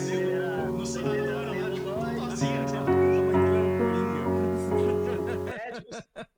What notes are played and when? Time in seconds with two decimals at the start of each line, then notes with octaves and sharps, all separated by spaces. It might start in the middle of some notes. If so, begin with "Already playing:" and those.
Already playing: C#3 F#3
0.11 F#3
0.57 D#2
1.03 C#3 G#4
1.49 F#3
1.96 D#2
2.41 C#3
2.87 F#2 F#4
3.33 F#2
3.79 A#3
4.25 F#2
4.71 F#2 G#4
5.18 F#2